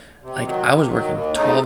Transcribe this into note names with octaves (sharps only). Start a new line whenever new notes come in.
C3
D#3 F#3
C3
D#3 F#3
D#2
C#3 A3 D#4